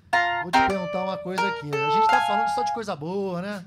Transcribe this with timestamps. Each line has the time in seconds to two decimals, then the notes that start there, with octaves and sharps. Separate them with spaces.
0.13 F4 F5 A5 A#5
0.53 C4 D#4 G4 A#4
0.70 D5
1.38 A#4
1.73 A4
2.09 F5 G#5